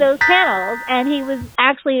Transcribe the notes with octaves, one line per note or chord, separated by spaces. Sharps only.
A#5 D#6 F#6 G6 A6 B6